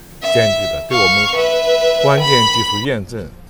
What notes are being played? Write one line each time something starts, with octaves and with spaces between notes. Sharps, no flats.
E5
F5 C#6
B4 E5
B5